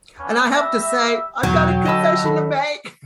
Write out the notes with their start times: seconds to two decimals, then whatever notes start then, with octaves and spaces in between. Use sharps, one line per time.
0.19 B3 C#4 D4
0.52 G3 E5 A#6
1.43 E2 B2 D3 F#3 G5
1.85 D3 D#5 A5 B5 E6
2.24 D#3 A4 B5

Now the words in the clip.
And I have to say, I've got a confession to make.